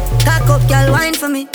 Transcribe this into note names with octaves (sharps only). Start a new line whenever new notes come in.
A#2
B2
B2